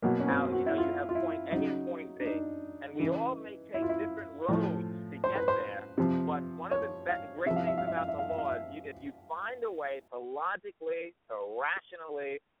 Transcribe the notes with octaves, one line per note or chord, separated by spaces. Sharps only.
B2 F#3 A#3
C#4
C4
F#4
E4
F4
F4
E4
C#3 F#3 D#4
D4
D#4
C#3 E3
E4
F4
E4
A2 F3
C5
B4
C5
C3 F3
C#5
F5
C3 F3 E5
F5
E5
F5
E5
F5
E5
F5
E5
F5
E5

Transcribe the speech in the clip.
how you know you have point A and point B, and we all may take different roads to get there. But one of the be- great things about the law is you, if you find a way to logically, to rationally,